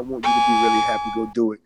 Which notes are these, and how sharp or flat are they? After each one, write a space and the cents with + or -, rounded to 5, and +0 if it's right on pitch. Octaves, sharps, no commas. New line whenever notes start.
G#5 +0 D6 -40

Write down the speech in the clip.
want you to be really happy. Go do it.